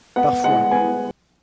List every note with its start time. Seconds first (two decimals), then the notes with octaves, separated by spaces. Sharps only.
0.16 B3 F#5
0.44 G#3 F#5
0.71 B3 G#5